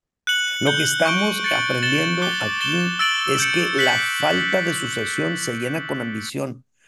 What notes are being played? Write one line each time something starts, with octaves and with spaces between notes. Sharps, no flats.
F#6 C#7 F#7
G6 C#7 G7
C#6 G6 D7 G7
A6 C#7 F#7
A6 E7 G7
D6 F#6 C#7 G7
A6 E7 G7
E6 A6 D7 F#7
E6 G6 C#7
F#6 B6 F#7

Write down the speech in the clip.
Lo que estamos aprendiendo aquí es que la falta de sucesión se llena con ambición.